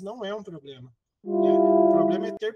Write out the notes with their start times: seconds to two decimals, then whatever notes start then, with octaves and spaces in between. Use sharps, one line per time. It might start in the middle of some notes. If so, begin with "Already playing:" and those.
1.27 G3 E4 F4